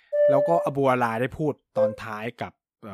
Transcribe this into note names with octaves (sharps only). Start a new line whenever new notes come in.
D5
C5